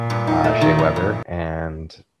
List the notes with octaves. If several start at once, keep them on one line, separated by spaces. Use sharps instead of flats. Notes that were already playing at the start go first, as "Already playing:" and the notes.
Already playing: A#2
G2
D#4
A3
D#3
F2
F2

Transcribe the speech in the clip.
uh, Shea Weber and